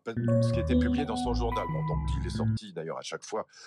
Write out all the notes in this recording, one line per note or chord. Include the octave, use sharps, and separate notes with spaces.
A#2
C#5
D#2
B3
F#5
A1
B5
D#3
C2
G#2
A2